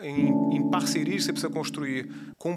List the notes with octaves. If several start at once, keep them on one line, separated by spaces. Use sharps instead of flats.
D3 E3 F3 A3 C#4 D4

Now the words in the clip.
em, em parcerias que você precisa construir com